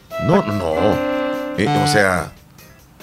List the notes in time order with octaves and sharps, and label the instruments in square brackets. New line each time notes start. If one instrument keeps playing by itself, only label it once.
[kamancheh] E5
C4 D4
[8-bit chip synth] D3 [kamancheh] F#5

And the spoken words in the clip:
No, no, no. Eh, o sea,